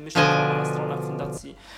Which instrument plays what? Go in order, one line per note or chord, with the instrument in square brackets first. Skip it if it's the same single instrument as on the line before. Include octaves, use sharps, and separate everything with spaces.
[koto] B2 D3 F3 D4 D#5 G#5